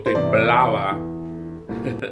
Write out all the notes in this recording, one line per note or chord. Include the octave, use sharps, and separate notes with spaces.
C5
E2 C3 E3 D5
E2 E3
C2 A#2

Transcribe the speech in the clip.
temblaba,